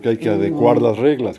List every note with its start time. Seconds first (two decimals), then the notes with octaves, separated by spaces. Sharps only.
0.22 E3
0.52 D3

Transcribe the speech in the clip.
que hay que adecuar las reglas.